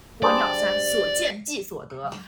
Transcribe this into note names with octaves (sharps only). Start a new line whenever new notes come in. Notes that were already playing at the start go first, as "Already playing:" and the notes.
G3 D4 G#4 C5 D5